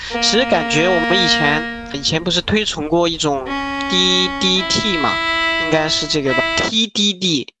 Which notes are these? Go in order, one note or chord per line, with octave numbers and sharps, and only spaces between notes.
A#3
C#4
E4
E4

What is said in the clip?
其实感觉我们以前以前不是推崇过一种 DDT 嘛，应该是这个吧，TDD。